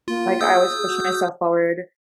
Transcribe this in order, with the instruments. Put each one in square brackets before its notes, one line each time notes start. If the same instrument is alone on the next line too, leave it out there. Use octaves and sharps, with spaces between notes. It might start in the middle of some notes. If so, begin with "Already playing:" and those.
[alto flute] A#3 [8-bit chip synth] F4
[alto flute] G#4 [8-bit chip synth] D#6 E6 G6
[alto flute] F#4